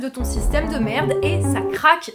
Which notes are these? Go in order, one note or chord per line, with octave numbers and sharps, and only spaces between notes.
C#2
F1
G#1
A3
C#3
G4
G2
C#4
G4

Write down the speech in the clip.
de ton système de merde et ça craque